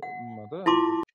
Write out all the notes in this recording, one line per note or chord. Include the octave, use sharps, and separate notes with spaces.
F#5
E4 F4 A5 C6 D6